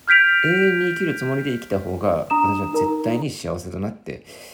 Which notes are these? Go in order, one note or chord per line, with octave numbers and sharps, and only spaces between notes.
F6 G6 B6 D7 F7
D4 A#5 D#6 E7
D#4 A#4 A#5